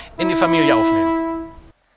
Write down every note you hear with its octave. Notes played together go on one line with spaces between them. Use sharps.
E4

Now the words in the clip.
in die Familie aufnehmen.